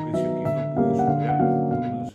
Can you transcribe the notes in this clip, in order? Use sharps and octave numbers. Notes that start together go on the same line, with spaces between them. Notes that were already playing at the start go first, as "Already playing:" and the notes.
Already playing: D#3 A#5
F#3 B3 E5
D3 E5
G3 A#3 C#4 F5
F#5
D3 F5
F#5
F#3 A#3 C#4 F5
B2 F5